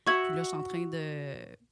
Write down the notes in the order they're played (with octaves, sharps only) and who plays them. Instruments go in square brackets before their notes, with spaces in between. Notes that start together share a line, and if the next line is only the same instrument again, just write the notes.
[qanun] F#4 E5 F#5 [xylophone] C#6 G#6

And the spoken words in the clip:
Puis là, je suis en train de